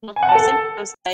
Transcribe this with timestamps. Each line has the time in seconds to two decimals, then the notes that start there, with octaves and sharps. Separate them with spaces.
0.16 G#5
0.23 F#5
0.29 A5
0.35 A4